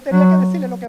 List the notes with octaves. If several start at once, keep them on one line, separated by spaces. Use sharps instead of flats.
F#3